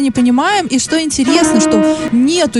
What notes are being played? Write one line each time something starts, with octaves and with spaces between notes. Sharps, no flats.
E4
F4
D#4